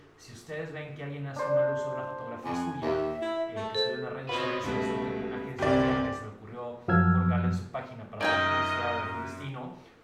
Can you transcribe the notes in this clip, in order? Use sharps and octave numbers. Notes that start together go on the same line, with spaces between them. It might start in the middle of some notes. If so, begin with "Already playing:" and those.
D4 C5
F2 G#5
D#2 E5
E4
A3
A4 C5
C4 F4 F#4 B4 C#5 D#5
C#2 B2 G3 A3
G1 C2 C4 G4 D5 G#5
F#2 F3 F#3 E6 F6 G#6
F#2 D#3 D#4 A#4 D#5 G5 G#6 D7